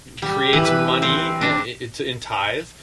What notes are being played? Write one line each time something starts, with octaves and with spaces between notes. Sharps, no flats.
G3
E3
B4
C4
D4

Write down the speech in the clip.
creates money uh, in tithe.